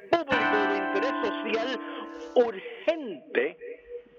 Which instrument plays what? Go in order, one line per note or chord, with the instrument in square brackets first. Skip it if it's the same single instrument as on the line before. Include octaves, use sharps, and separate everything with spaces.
[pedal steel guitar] D4 E4 C5 F#5 G5